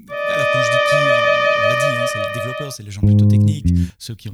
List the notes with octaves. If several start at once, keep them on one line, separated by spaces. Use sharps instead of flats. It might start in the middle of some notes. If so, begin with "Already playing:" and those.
D5 D#5
G#2
F2